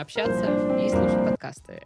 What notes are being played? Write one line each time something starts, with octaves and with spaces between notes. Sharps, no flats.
A#4
C2 A#2 F3 C5
D4
C4
C2 A#2 F3 A#3